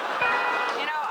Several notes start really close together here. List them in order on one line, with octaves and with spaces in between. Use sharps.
B4 A#4 G#4 B5